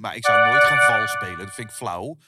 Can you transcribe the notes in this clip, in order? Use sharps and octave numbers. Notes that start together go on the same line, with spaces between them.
D5 F#5